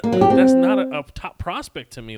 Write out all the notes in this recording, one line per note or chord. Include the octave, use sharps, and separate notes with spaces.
A#3
F#3
G4
C4